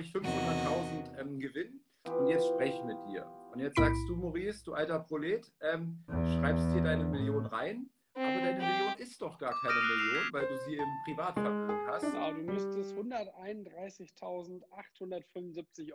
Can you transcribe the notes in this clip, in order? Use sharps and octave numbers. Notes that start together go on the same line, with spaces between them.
E2 C3 D#3 F#4 D#5
E3 B3 F4 G4
B1 A2 E4 B5 B6 D7
E2
A2
C4
G4
D6
D#6 F6 G6 A#6 D7 D#7
F#6 C7 F7
E6 F6 C7 E7 F7
G#6 B6 F7
C5
A5
G#3
G#4
D4
G3